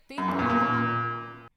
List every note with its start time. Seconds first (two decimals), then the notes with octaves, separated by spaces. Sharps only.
0.18 F#2
0.28 E2
0.39 A#2
0.49 A#2